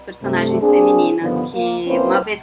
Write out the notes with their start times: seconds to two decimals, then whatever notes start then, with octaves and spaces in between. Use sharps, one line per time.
0.23 G2 C3 A3
0.61 A#3 C4 D4 G#4
1.22 G2 D3 D#3 F3 B3
1.53 A#3
1.87 A#3 C4 C#4 E4 B4 C5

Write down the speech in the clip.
personagens femininas, que uma vez